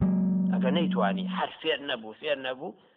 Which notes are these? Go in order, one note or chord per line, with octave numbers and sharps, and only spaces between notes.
F#3 G#3 A#3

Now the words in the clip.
ئەگەر نەیتوانی هەر فێر نەبوو فێر نەبوو